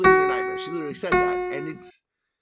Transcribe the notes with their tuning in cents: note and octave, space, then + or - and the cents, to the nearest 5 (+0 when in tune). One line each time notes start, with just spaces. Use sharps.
F#4 +25
F#4 -40